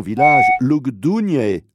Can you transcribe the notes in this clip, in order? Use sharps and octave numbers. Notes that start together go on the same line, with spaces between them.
F#5